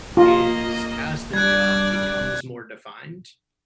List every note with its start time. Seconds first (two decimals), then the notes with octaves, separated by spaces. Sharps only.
0.17 A#3 F4 D#5
1.33 G3 D4 D5 F#6 G#6